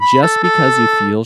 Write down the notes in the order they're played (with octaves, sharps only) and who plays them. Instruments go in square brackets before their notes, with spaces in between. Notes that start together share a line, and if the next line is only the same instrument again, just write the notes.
[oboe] B5
A4
A4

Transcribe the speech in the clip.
just because you feel